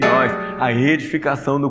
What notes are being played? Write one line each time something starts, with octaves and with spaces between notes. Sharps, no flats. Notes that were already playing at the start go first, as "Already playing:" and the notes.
F#3 G3 A3 G#4 D5 D#5